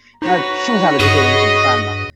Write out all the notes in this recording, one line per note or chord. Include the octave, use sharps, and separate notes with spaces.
D#4 F#4 B4 C#5
G2 G#4 D#5